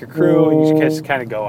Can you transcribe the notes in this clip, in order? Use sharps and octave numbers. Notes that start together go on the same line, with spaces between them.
D#3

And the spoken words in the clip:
your crew, and you just kind of go